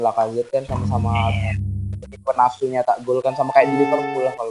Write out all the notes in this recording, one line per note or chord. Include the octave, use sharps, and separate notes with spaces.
C#2 G2
F5 A5
C#3 C#4 A4 F#5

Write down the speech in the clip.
Lacazette kan sama-sama tipe nafsunya tak gol kan sama kayak di Liverpool lah kalau